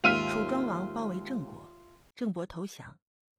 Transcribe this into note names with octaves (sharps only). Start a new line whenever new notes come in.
D#2 G#2 F4 E5 F6 D#7 F7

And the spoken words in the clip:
楚庄王包围郑国，郑伯投降。